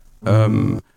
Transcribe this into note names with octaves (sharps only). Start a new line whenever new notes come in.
A2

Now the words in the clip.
ehm,